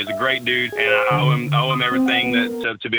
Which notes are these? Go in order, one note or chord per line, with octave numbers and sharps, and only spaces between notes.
E5
G#6
G#4
C5
D3
D#6
C4
F#5
B3
A#4